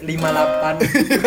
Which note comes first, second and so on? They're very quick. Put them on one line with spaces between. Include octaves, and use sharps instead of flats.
C#4 C4 C5 D#4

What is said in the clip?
58